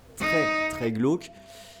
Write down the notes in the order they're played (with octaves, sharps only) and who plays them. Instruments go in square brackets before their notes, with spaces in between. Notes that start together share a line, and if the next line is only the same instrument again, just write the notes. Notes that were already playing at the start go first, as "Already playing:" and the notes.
[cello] D#4